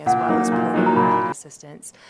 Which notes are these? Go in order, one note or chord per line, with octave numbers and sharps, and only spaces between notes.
A#2 F#5
F#3 A#3 D#4
A#2
F#3 A#3 D#4
A#5
A#2 B5